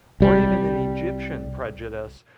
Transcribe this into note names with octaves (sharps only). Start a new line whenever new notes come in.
C2 G3